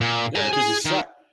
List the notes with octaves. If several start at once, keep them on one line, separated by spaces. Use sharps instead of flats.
A#2
G#5 A#5
G#4
D#3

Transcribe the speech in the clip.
because because you suck.